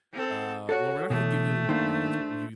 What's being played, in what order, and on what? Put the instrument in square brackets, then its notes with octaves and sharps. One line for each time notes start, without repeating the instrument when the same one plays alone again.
[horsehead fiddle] C4 A4
[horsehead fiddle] F#4 [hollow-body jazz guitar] A4 C#5
[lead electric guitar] B2 E3 [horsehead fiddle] A3
[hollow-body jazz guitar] D#3 A#3 [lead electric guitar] D4 C5